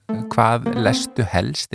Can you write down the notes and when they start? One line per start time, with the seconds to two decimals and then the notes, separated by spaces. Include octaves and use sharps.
0.09 A3
0.66 A#3
0.76 B3
0.86 C4